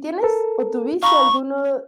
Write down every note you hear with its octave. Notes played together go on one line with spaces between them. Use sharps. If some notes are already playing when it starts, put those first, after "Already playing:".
A4 A#4
F5 A#5 B5 C#6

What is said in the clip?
tienes o tuviste alguno